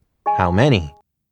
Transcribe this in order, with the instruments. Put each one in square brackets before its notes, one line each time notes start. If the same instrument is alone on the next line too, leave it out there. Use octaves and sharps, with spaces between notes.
[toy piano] G#4 D#5 G#5 C#6